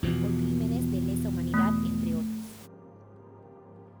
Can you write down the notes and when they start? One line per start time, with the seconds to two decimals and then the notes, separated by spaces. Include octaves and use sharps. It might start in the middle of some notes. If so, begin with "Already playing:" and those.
0.03 E2 B2 F3
1.54 A3